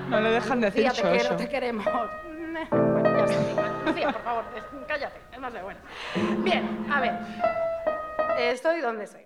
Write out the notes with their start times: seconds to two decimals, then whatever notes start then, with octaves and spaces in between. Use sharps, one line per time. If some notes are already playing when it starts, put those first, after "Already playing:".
Already playing: C#3 F#3
0.14 D#5
1.01 D5
1.86 D#5
2.72 C3 E3 A3 D5
3.05 D#5
3.14 D5
3.58 D#5
6.15 A2 F3 G#3
7.00 F5
7.39 F5
7.44 E5
7.87 D#5
8.19 D#5
8.29 E5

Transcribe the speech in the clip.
No le dejan decir Lucía, te quiero, te queremos. Bueno, ya está, venga. Lucía, por favor, cállate. No sé, bueno. Bien, a ver. Estoy donde estoy.